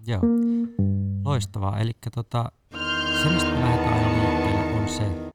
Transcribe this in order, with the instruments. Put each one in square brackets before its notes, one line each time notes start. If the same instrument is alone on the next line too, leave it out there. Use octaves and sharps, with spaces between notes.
[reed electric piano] A#3
G2
[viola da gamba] E2 D#3 [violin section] C6 F6 G6
[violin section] B3 A5 C#7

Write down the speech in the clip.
Joo. Loistavaa. Eli tota, se, mistä me lähdetään aina liikkeelle, on se,